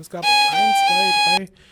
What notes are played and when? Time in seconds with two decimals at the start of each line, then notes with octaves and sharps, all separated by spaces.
0.24 G#5
0.56 G5
0.87 G#5